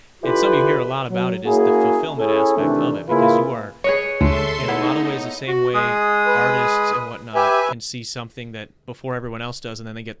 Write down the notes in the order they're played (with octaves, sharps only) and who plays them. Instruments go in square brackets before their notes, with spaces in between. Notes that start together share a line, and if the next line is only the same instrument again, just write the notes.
[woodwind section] D3 E3 F4 G4 B4
[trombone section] F#3
A#3 C#4 E4 F#4 G#4
C#4 E4 G#4 A4
C3 D#3 E3 A3 D4
C#3 A#3 E4 F4 G#4 B4
[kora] G#4 B4 D#5 [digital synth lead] C#5
[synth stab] D2 [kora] G#3 A3 [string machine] A4 E5 C6
[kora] B3 E4 [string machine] D#4
[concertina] F#4
G#3 G#4 D#6
[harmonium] B4
[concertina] G4 [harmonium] B4 E5 G#5